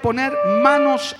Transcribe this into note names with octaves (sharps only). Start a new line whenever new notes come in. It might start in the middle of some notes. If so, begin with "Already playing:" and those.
D5